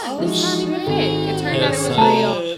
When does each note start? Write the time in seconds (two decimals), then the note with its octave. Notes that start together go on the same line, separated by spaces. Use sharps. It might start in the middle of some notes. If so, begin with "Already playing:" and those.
0.18 E3 F3 G#3 D#4 F#4
0.86 G#1 C4 A4
1.49 G#4 C#5
1.98 A3 F#4 A5 A#5